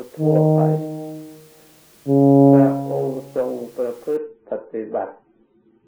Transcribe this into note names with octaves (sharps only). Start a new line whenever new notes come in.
D#3
C#3